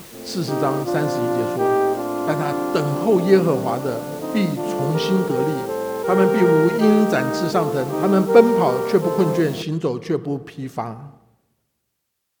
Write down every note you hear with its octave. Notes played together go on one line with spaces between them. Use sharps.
A#2 A3 C4
D#4 G4
C3 F3 C4 D4 F4
A#2 A3 C4 D#4 G4
D4 F4
D3 G3 C4
C3 G3 C4 D4
D4
D3 F3 A3 C4
C4 D#4
D3 A3 C4 D4 F4
G4 A#4
A2 G3 C4 G4 A#4
A4 C5
C3 F3 A3 G4 A#4
D#3 A#3 D#4 G4
D#4 G4
D#3 A3 C4 F4 A4
D#4 G4
C3 G3 A#3 G4 A#4
G4 A#4
C3 D#3 A#3 A4 C5